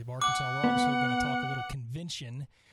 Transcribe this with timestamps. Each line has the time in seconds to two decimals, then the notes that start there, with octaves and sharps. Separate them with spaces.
0.22 F#5 D6
0.64 B3